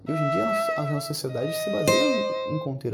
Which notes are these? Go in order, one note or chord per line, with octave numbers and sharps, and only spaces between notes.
E5
D#5
C5